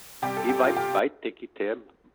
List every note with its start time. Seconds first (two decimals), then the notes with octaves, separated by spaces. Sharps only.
0.22 C3 G3 G4
0.37 A4
0.49 G4
0.63 F4
0.77 G4